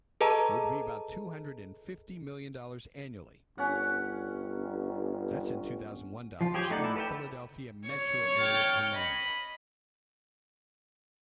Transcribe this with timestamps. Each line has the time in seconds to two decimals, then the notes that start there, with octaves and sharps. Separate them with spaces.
0.21 G#4 A4 B4 D#5 A5 A#5
3.58 G1 C#4 F#5
6.41 F3 F4
6.54 G4 G#4 C5 C#5
6.70 A3 D#4 D5 F#5
6.84 E4
6.96 A4 B4 C#5 E5 G5
7.88 C#5
8.39 G5 F6 A6
8.94 D#5 B5